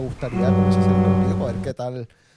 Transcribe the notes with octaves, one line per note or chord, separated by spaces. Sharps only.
G2 F#3